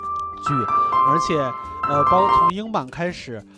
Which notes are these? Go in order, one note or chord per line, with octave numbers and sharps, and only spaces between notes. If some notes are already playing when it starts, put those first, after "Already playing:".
Already playing: D6
E6
D6
C6
E6
D6
C6
A#5
C6